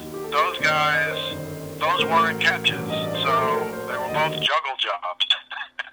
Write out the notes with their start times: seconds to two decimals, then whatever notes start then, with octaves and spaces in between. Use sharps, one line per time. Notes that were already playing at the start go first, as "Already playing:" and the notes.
Already playing: D#2 D#3 F#3
0.14 G4
0.24 A4
0.42 C5
0.59 F#1 F#2 D#3 D5
0.76 D5
0.93 D#5
1.06 A#4
1.11 C5
1.29 G1 F#2 D#3
1.87 C5
1.98 A1 A2 F#3 A#4
2.68 A1 G2 F#3
2.90 D#5
3.03 D5
3.14 C5
3.27 A#4
3.38 A#1 A2 F#3 A4
3.55 A#4
3.73 C5
3.90 D5
4.08 D#2 D3 F#3 D#5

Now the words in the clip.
Those guys, those weren't catches. So they were both juggle jobs,